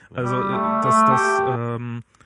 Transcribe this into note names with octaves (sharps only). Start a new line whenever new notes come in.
G3
A3
A3
G4